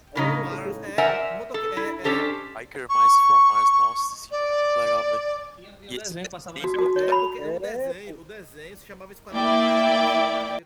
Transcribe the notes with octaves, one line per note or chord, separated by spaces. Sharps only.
A2 C#3 D#4
A#4 C5 D5 E5 F#5 G#5
A4
E4
C#4 D4 G4 A4 C5
C#6
D5
F#4
F#4
C#5
B5
A#3 E4 D5 E5 G5